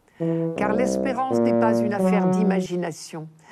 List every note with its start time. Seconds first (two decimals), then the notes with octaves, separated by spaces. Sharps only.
0.20 E3
0.56 C2
1.31 A#2
1.99 F#3